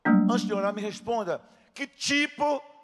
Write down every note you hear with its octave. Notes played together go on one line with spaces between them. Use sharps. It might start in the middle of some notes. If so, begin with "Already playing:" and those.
F#3 G3 A3 A#3 D4